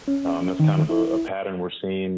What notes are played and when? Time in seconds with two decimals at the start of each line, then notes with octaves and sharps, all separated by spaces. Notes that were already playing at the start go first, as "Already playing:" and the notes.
0.08 C#4
0.60 D#3
0.89 E4